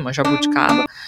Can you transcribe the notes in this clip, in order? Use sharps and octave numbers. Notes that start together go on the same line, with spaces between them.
D4
D4